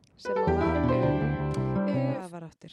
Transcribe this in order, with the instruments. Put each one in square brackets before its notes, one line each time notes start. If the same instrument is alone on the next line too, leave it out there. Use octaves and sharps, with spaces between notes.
[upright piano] B4
A4
[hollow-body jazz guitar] E2 [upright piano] G4
[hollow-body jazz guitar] E2 [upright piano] E4
[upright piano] D4
[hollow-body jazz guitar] B2 [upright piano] C5
[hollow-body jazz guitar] D2 [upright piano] D4
[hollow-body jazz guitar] D2
D2
C2
G3
C3